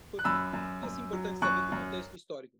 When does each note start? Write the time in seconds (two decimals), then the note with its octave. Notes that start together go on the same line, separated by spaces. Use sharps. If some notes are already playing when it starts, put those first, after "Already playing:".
0.19 F#6
0.24 F#2 B5 E6
0.53 F#2
0.83 F#2
1.13 F#3
1.42 F#2 C#6 F#6
1.72 F#2